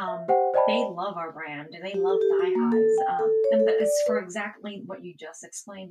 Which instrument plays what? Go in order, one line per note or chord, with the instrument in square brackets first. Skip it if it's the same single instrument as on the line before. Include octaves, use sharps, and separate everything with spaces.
[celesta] E5
G4 C5 F#5 G5
C5 D5 D#5 G5 A5 B5
[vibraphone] G4
A4
G4
F#4
A#3
A4
G5
A4
C#5
A4
D5
B4